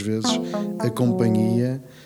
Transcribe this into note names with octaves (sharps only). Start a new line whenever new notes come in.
B3
F3 A3
G#3
A3
F#3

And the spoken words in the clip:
vezes, a companhia